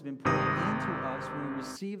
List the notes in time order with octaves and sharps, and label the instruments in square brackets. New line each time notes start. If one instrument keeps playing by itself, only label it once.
[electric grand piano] G#1 G2 C3 D#3 D#6 A#6